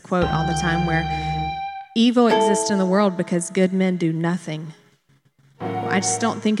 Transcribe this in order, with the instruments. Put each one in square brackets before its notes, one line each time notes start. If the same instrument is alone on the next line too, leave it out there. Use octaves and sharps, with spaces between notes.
[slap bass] C#2 D3 F3 [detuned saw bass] D#3 [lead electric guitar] G5
[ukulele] E4 A4
[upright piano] A2 C#3 [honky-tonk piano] E3 F#3 F4 [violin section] A#4 [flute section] F#5